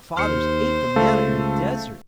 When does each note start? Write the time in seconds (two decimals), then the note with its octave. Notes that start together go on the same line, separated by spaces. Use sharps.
0.17 D#2 C5 F6 C#7
0.96 C#2 A3 A4 F5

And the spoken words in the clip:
fathers ate the manna in the desert,